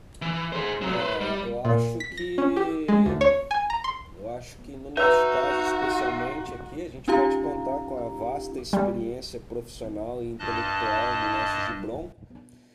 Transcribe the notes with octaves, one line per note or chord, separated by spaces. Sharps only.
E3
G#4 C5
C3 F#3
B4 C5
G3
A#2
B6
A#6
C#4
G4
G#3
D2
C#5
G#5
A#5
C6
D#4 F#4 B4 E5 A#5 E6
C#4 D#4 F4 G4 F5 A#5
G3
G2 D#5 A5 F#6